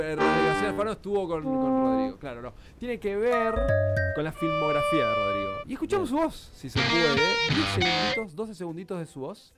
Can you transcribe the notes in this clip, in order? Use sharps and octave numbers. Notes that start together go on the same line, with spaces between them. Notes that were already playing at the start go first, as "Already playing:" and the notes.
D#2 G4
G2
C4
E5 D#6 A#6
G#1 C#5
G2 C#5 D#5 G#6
F#2 G6 A#6
D5
C2 A#3
A#3
A#4
D2 G2
C5 F#5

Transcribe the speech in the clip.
eh, Graciela Alfano estuvo con, con Rodrigo. Claro, no. Tiene que ver con la filmografía de Rodrigo. Y escuchamos Bien. su voz, si se puede. 10 segunditos, 12 segunditos de su voz.